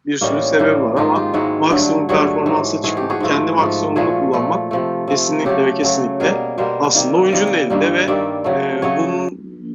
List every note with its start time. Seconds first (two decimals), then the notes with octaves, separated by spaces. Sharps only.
0.21 A2 E3 G3 A#3 C#4 D#4
0.59 A2 E3 G3 A#3
0.96 G#2 D#3 G#3 D#4 F4
1.15 F4 G4
1.34 G#2 D#3 G#3 E4 F#4
1.71 G2 D3 F#3 A3
2.09 G2 D3 F#3 A3 F#4 G#4
2.46 G#2 E3 A3
2.84 G#2 E3 A3 G#4
2.97 G4
3.10 F#4 G#4
3.20 G#2 F3 A3
3.58 G#2 F3 A3
3.96 A#2 F3 A3 F#4 G#4
4.33 A#2 F3 A3
4.71 C3 F3 A3
5.08 C3 F3 A3
5.45 C#3 F#3 A3 G4 A4
5.83 C#3 F#3 A3
6.20 B2 G3 A#3 G#4 A#4
6.58 B2 G3 A#3 A#4 C5
6.95 C3 D#3 G3 A#3
7.32 C3 D#3 G3 A#3 D#5 F5
7.70 G2 D#3 G3 A#3
8.08 G2 D#3 G3 A#3 D5 E5
8.44 C#3 F#3 A3
8.82 C#3 F#3 A3 C#5 D#5